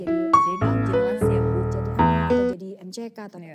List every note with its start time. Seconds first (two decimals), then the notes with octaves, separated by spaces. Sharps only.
0.07 E4
0.33 C#6
0.61 A1
0.93 B4
1.21 D#1
1.99 E2
2.30 B3